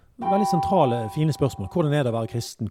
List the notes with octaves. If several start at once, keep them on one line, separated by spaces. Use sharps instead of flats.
F#4 G5 B5 C#6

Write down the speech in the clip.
veldig sentrale, fine spørsmål. Hvordan er det å være kristen?